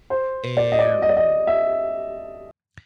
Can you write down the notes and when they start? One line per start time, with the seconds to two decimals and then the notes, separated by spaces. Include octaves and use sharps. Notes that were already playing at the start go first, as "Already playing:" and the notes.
0.10 C5
0.57 D5
0.72 D#5
0.79 D5
1.02 D#5
1.09 D5
1.17 D#5
1.47 E5